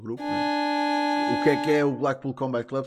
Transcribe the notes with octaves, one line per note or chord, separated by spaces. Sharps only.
D4 G#5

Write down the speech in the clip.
grupo, não é? O que é que é o Blackpool Combat Club?